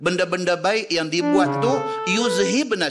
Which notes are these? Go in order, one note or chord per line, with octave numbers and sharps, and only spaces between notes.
D4
C#3
A4
B4